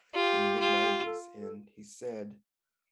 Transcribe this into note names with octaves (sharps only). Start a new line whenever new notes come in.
F4 G4
F4
A4
A4